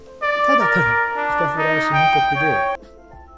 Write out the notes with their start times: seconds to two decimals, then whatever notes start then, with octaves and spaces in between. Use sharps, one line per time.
0.22 D5
0.60 A#4
1.16 D4
1.57 D#4
1.94 G5
2.35 C#5